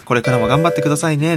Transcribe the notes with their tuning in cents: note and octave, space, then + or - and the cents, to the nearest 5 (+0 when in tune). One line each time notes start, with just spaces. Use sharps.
B4 +0 D5 +0